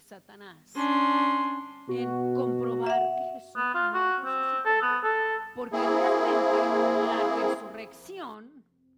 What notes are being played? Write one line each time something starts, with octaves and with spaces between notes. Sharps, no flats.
C#4 D4 C6
B2 F#4
E5 F#5
B3
F4
F#4
C4
A4
B3
A4
A#3 C4 E4 G#4